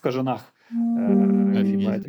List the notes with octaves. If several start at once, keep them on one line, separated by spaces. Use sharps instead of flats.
A#3
G3 G4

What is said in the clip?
кожанах, э, видимо, это